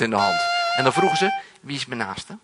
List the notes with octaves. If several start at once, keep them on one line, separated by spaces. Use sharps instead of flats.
F5
G5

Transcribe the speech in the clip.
in de hand. En dan vroegen ze, wie is mijn naaste?